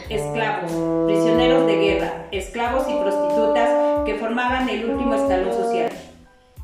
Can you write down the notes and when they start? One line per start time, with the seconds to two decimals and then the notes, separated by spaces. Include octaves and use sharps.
0.09 D3
0.63 E3
2.76 D4
4.89 C#4
5.42 A#3